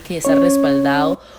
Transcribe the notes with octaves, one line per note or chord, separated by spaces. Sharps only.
C#4 C#5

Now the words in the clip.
que estar respaldado